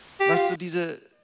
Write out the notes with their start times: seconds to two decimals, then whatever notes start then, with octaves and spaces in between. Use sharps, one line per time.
0.20 G4
0.35 F4